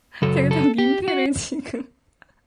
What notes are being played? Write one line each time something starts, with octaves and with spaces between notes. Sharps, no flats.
F#2 C#3 F#3 A4
A4
G4
F#4